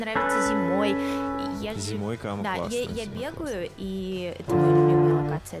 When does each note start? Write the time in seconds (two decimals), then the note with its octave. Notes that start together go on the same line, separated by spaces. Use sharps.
0.16 C#4 A4 B4
4.48 D3 F4